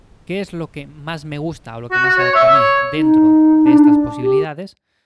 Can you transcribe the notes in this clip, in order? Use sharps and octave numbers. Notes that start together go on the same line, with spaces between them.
F#4
F#4
C#5
E5
C#5
D#4
D4
G4